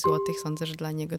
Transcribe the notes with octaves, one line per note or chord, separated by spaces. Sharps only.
G4 C6